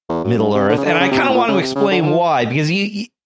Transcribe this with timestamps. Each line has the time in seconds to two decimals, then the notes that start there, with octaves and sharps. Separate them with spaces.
0.09 E2
0.24 F#2
0.39 G2
0.55 C3
0.70 D3
0.78 C#3
0.85 D3
1.00 C#3
1.11 C3
1.23 B2
1.29 A2
1.34 A#2
1.49 C#3
1.61 C3
1.75 C#3
1.91 D3
2.02 E3
2.06 F3